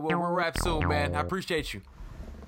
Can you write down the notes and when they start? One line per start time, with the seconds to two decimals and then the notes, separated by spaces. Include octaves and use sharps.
0.09 F3
0.56 E1
0.81 F2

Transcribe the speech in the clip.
Well, we'll wrap soon, man. I appreciate you.